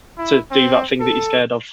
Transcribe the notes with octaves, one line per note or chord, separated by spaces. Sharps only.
E4
C4
A4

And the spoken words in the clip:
to do that thing that you're scared of.